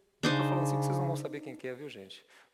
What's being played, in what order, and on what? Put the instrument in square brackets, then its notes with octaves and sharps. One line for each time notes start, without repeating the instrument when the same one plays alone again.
[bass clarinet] C#3 [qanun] D4 D#4 C5